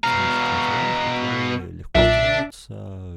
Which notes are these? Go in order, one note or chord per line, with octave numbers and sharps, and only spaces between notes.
B2 F5 A#5
B1 A#2 D4 E5